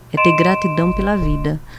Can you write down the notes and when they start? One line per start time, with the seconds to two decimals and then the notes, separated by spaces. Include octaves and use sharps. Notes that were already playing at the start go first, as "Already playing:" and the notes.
0.17 D#5 C6 D7 E7